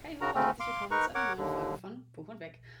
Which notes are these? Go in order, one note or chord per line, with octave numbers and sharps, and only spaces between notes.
C#3 F#4 A#4 A#5
D2 C#3 A3 C4 C#4
F5 C6 D6
D#4 A#4 B4 A#5 C#6
A#4 C#5 F#5 D6
D#2 D3